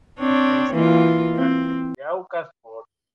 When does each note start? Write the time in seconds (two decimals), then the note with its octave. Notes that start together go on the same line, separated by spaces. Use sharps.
0.20 C4 D4 C#5
0.73 E3 A#3 F4
1.36 C4